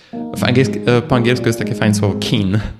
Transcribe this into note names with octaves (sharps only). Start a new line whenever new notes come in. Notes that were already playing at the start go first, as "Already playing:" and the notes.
A#3 D#4
G#2
G#3 D#4
D#3
G#3 C4 F4
A#2
G#3 D#4
G#2
G#3 C4
D#3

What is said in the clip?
w e, po angielsku jest takie fajne słowo keen,